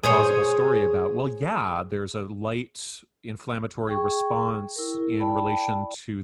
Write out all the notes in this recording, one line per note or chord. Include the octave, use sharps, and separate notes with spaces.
G#4 C5 C#5
G#4 G5 C#6
E4 A#4
D5 G5 A5 B5